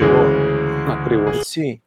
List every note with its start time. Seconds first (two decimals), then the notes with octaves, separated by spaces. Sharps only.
0.01 D2 C#3 E3 G#3 G#4
1.27 G#4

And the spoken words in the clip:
εγώ. Ακριβώς.